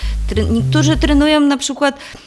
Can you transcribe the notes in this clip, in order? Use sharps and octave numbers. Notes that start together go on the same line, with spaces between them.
G#1
E2
C3
A1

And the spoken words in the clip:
Tre- Niektórzy trenują na przykład